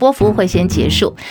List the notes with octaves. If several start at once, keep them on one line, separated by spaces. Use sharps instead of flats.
G#2 B2
F#2 A2
E2 G#2